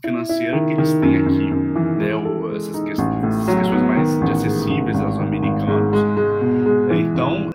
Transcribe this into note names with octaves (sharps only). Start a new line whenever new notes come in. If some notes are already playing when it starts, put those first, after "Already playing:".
E4
E4
D#3
D#3
F#2
F#2
F#2
E3
G#3
A4
G#3
D#4
A1
A2
F#3
B3
D#3
A1
G#2
A1
G#1
D#3
G#1
G#2
G#3
G#3
B2
G#3
E3
G#1